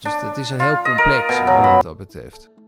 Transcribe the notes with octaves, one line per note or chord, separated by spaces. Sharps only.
D4
F4
D#5
A#4
B2
F#3
B5